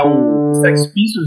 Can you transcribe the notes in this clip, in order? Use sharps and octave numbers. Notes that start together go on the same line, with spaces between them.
D3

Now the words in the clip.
o, o Sex Pistols